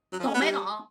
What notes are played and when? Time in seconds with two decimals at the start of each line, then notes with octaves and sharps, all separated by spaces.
0.12 F#3
0.20 F3
0.27 C#4
0.34 B3
0.42 G3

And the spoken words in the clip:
懂没懂？